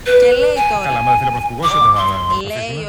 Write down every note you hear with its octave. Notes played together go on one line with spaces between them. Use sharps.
B4
G#5
D6
C6